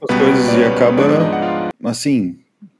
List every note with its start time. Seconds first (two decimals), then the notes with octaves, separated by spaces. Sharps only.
0.09 C#2 B2 G3 B3 B4
0.48 D5
0.53 C#4 C#5
0.97 G#2 F3 G#3 B3 D4 D5
1.20 D#4 D#5
1.33 F#5
1.42 F4 F5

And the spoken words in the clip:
com as coisas e acaba, assim,